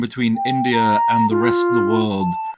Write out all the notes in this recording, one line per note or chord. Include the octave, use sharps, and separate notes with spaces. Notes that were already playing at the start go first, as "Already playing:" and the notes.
G5
A#5
F4
A5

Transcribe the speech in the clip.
between India and the rest of the world